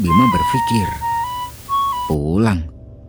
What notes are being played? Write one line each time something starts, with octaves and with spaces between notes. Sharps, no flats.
C6
B5
A#5
A#5
B5
C#6
B5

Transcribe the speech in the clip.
Bima berpikir, pulang,